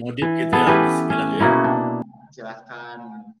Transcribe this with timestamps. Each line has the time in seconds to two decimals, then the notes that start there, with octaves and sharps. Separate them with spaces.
0.22 E3
0.53 B3 G#4 A4
0.67 E3 C#4 G4 B4
1.10 C#4
1.40 B2 A#3 E4 C#5
1.64 D4